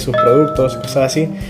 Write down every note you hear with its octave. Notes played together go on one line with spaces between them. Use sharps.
D#5 E6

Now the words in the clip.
sus productos, cosas así,